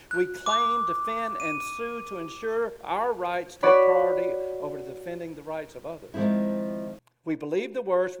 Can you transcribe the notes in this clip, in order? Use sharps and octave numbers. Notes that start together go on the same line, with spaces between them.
F#6
D6
D#7
F#4 C#5 D5 B5
D#3 F3 G#3 C4 E4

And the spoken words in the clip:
We claim, defend, and sue to ensure our rights take priority over defending the rights of others. We believe the worst.